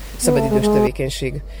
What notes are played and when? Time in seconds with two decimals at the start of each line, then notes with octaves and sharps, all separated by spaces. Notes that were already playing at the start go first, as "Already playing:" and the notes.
0.22 B3
0.36 A3
0.49 G#3
0.61 G#3